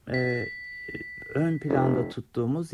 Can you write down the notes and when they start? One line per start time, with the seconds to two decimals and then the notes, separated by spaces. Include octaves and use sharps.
0.14 B6
1.68 F1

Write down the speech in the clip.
e, ön planda tuttuğumuz